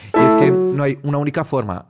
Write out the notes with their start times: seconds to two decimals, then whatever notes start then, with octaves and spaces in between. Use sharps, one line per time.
0.14 A3 E4 A4
0.41 F#3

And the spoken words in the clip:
Y es que no hay una única forma.